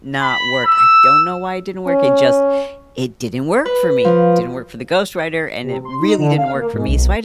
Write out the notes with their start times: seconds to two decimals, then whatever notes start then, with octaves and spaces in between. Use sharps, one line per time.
0.22 B5
0.65 E6
1.87 C#4
3.65 B4
4.05 F3
5.64 C3
5.85 C6
6.00 D#4
6.18 D3
6.38 F5
6.54 A#3
6.73 G#2
6.88 B1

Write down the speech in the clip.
not work. I don't know why it didn't work. It just, it didn't work for me. It didn't work for the ghostwriter and it really didn't work for me. So I had